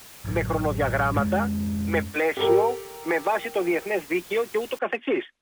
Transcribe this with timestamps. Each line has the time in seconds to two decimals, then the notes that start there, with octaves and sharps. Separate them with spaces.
0.25 A1 F#2
1.15 F2 G#3 C#4
2.37 G4 A4 A#4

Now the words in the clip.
με χρονοδιαγράμματα, με πλαίσιο, με βάση το διεθνές δίκαιο και ούτω καθεξής.